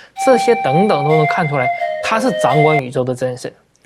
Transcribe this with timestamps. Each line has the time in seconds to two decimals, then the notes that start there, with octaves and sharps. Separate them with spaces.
0.17 G5
1.09 F5
1.79 D#5
2.02 C5
2.25 D#5
2.49 F5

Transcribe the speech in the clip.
这些等等都能看出来，他是掌管宇宙的真神。